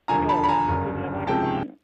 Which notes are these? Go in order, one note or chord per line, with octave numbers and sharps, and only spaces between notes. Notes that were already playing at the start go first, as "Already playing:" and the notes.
E1 D#2 D3 F3 G#5 A#5
A5 B5
B5
G#5 A#5
G1 F#2 C#3
C#2 C3 F3 G#3 G5 A5